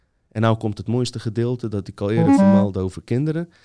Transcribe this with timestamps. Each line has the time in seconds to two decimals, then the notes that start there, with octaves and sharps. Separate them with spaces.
2.17 E3
2.27 C#4
2.38 G3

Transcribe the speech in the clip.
En nou komt het mooiste gedeelte dat ik al eerder vermeldde over kinderen.